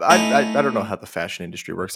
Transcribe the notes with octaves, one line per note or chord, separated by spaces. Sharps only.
A3 D#4 E4 D#5 G#5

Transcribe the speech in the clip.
I, I I don't know how the fashion industry works.